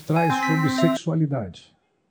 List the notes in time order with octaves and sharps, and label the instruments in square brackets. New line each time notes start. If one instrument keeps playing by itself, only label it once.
[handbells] G#5
[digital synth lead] C4
[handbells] B6
E5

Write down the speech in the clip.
traz sobre sexualidade.